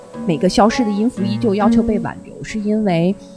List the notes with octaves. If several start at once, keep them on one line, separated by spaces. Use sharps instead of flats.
D#2
C#4
A#2
A#3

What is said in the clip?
每个消失的音符依旧要求被挽留，是因为